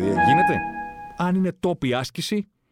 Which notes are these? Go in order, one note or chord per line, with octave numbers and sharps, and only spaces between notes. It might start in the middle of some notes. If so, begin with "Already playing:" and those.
Already playing: G2 E3 A#3
G#5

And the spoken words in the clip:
Γίνεται. Αν είναι top η άσκηση,